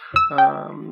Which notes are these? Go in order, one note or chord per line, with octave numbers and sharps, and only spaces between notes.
E6
G5